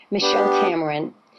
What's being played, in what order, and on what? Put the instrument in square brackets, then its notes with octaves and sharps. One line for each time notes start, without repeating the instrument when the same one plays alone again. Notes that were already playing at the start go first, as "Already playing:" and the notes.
[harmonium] B3 D4 G4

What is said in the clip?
Michele Tamaren.